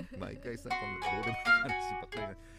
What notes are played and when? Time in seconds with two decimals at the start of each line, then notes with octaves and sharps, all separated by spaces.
0.70 F#4 C6
1.02 F#4 A#4 B4 G#5
1.23 F#4 D#5
1.45 A#3 F4 F5 F6
1.69 F#4 G#5
2.12 E4 G#4